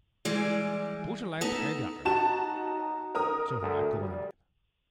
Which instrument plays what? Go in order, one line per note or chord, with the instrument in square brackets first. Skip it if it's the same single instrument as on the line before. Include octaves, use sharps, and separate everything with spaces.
[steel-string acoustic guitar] E3 G3 G#3 D5
A3 B3 D#4 A5
[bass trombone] D#4 [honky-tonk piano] F#4 A5 E7
[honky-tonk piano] A#4 A#5 D#6
[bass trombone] D2
G3